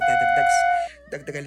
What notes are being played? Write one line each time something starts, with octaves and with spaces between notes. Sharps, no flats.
F5 F#5